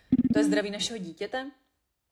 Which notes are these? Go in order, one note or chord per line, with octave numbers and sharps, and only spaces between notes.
C4
B3
C4
A#3
D4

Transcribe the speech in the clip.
to je zdraví našeho dítěte,